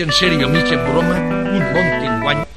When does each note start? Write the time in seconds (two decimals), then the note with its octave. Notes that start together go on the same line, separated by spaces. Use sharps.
0.09 D5
0.25 G3 B3
0.40 G3
0.55 D5
0.70 E3
0.86 D4
1.01 D4
1.16 E3 B3
1.31 G3
1.46 G3
1.61 B2 E4
1.76 E4
1.92 A3
2.06 A2 A4
2.22 E4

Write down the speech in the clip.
en sèrio mig en broma un món que enguany